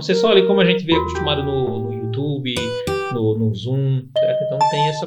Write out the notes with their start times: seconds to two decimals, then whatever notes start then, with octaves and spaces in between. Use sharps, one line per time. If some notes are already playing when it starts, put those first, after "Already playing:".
0.10 A#4
0.92 E2 F4 F#4 A#4
1.15 G4
1.67 A2
2.56 B4
2.87 G4
4.16 D#5 G7
4.61 A5